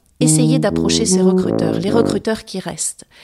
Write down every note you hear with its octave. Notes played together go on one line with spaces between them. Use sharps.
D#3
E2
F#3
A1
G1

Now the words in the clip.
essayez d'approcher ces recruteurs, les recruteurs qui restent.